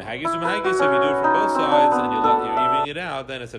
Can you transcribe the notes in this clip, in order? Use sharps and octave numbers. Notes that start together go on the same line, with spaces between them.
E4
B4
F#4
C#4
D#4
C4
D4
B3
A4
E5